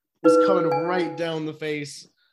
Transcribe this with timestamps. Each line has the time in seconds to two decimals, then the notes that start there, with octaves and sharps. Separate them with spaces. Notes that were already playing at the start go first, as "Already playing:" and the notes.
0.24 D#4 B4
0.72 G#5